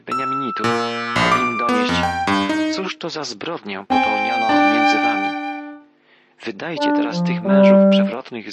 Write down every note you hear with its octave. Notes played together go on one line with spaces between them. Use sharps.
E6
A#2
A#1
D6
B3
F2
G5
G2
D#4
C4 G5 G#5
D4
D4
F3
G3